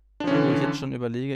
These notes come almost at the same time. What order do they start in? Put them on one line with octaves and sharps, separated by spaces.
D4 F3 C#4 E3 D3